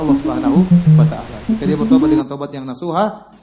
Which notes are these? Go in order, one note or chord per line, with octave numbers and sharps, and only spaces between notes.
C#4
D#4
D#4
C#4
F#3
F3
D#3
A3
F#3
A3
C4
D#4